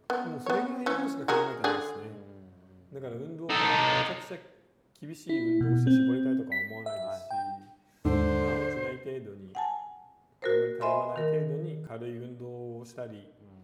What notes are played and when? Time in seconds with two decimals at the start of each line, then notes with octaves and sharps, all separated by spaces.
0.10 B3
0.46 B3 C#5
0.86 E3 C#4
1.28 F#4 G#4 A#4
1.64 D3 G#4 D5
3.50 D#4 A4
5.29 E4
5.61 B2
5.87 C4
6.52 B6
6.86 E5
7.30 G5
8.05 D#2 G#2 D3 C5
9.55 F#5 G#5 A5
10.42 F#4 A#4 C5
10.81 C5 D#5 E5 G#5 B5 C6
11.16 D#3 A#4